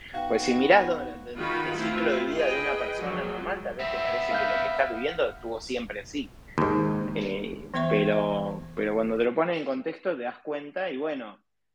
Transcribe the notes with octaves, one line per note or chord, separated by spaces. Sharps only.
B3 D#4 F#4 F5 G5
D#3 D#4 F4 F#4 B4 B5
A3 C4 E4 F4
G#4 B4 D#5 G5
F3 F#3 G#3
B3 C4 E5
F5 F#5 G6
D#2 G#2
E3 B3 C5 E5 C#6